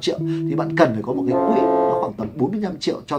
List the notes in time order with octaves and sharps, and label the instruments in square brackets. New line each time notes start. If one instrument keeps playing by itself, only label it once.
[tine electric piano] D#3 E4
C#4 F#4
[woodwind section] F2 A2 F3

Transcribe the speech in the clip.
triệu thì bạn cần phải có một cái quỹ nó khoảng tầm 45 triệu cho